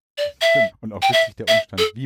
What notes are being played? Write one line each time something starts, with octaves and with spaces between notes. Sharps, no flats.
D5
E5
G5
E5
E5
A4